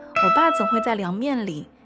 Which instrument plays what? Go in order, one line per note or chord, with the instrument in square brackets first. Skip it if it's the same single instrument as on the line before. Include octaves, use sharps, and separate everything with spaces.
[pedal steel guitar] E5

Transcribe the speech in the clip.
我爸总会在凉面里。